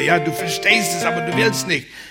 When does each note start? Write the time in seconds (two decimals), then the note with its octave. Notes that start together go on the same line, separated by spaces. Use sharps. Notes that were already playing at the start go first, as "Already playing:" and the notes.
Already playing: A4
0.08 F4
0.39 G3
0.70 F4
1.01 A#3
1.32 C3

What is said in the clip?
Ja, du verstehst es, aber du willst nicht.